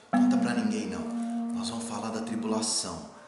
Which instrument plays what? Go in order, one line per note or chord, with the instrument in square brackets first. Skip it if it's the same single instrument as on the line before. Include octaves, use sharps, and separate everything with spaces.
[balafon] G3 B3 [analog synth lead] A#3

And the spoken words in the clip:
conta para ninguém não. Nós vamos falar da tribulação.